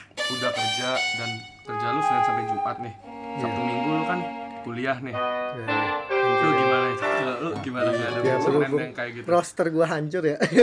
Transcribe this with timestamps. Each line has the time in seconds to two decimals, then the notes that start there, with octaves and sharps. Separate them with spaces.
0.17 D5
0.55 G5
0.95 F#5
1.67 G#4
2.02 G5
3.05 A#3 C#4
5.13 B2 B3 F#4 D#5
5.67 D3 A#3 C4 D4
6.10 G4 C5
7.01 F3 G3 C#4 D4 A#4 E5
7.56 C#6
7.80 D#5
7.93 D5
8.08 F#4 D5 F#5 G#5
8.24 A4 C#5 F5